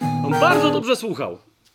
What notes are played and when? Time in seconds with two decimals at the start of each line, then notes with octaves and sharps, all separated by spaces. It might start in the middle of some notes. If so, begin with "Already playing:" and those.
0.01 A#2 D#3 B3 G#5
0.31 A#4 G5
0.50 D4 G#4